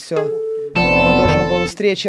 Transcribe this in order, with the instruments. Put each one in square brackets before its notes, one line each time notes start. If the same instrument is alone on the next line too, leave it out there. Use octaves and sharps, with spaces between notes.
[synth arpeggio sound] G#4 [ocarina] A4
[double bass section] F1 B3 C4 [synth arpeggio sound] F3 [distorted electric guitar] A4 [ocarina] D5
[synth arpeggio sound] F2 D#3